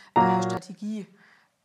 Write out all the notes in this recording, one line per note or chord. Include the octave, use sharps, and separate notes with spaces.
A#2 F#3 A#3 A#5